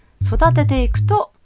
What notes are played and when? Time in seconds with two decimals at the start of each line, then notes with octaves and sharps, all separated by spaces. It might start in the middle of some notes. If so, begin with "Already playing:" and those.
0.21 G2
0.34 E1
0.45 B2
0.61 G#2
0.77 G#1
0.95 G#2